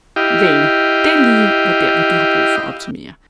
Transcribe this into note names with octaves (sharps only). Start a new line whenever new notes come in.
E4 G4 D#5 F5 G5